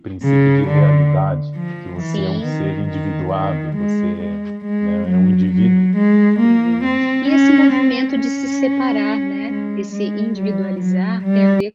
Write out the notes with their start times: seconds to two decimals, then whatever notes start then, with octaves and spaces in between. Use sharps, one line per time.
0.24 C#3
0.67 D3
1.56 F3
1.99 E3
2.43 D#3
2.88 D#3
3.33 D#3
3.76 G#3
4.20 G#3
4.65 G#3
5.08 F#3
5.52 F#3
5.96 G#3
6.40 A#3
6.84 C4
7.28 C#4
7.73 C4
8.16 C#4
9.48 G#3
9.92 G#3
10.37 G3
10.80 F#3
11.24 G3